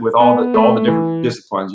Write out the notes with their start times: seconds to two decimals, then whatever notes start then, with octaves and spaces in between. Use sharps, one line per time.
0.20 B3
0.54 A3
0.88 E3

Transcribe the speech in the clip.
with all the all the different disciplines.